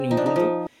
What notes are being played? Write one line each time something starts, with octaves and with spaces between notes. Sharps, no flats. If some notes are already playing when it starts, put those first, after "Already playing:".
Already playing: C4
F3 D#4
D4
D#4
F3